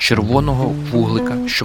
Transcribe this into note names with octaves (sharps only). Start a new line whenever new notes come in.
F#2
G#1
D3
E3
B3